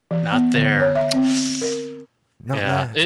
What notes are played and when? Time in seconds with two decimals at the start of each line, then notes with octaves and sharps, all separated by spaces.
0.11 E3
0.32 B3
0.54 D3
0.80 C#5
0.95 E5
1.13 C4
1.61 A#4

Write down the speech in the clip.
Not there. Not yeah, there.